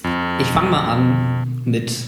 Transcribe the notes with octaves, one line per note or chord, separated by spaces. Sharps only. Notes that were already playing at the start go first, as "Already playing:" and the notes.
F2